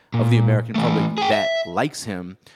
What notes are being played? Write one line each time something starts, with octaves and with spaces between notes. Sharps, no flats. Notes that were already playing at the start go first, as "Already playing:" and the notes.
A#2
E3 A3
G#4 G5
E5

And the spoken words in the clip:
of the American public that likes him,